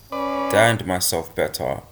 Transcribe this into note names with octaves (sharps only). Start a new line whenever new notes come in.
C#4 B4 D5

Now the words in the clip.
myself better.